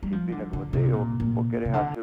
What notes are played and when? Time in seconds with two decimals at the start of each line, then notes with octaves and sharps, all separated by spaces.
0.03 G3
0.12 F3
0.32 D3
0.53 D3
0.73 C3
0.93 A#2
1.20 A#2
1.65 C3
1.74 D3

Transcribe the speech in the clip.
disciplinas, como te digo, vos querés hacer